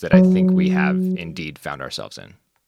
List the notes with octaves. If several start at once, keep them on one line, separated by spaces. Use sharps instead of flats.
F#3